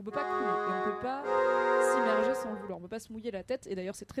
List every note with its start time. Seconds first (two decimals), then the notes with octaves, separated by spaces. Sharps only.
0.12 G#3 F#4 G#4
1.23 F#3 B3 G#4 A#4 C5